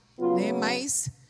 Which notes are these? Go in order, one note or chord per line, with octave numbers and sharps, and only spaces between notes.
C#3 F#3 B3 F4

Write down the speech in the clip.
Né? Mas